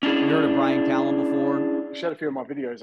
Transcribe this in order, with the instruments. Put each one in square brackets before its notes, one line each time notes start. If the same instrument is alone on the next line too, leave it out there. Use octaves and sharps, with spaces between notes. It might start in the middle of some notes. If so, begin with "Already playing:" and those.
[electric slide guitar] C#4 D4 E4 G#4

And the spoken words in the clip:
Have you heard of Brian Callen before? shared a few of my videos.